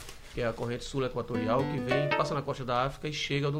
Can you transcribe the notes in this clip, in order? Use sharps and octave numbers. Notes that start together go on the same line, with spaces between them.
B3
D3
B3
F4 F#4 D5 D#5
D#4 A4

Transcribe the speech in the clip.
que é a corrente sul-equatorial, que vem, passa na costa da África e chega no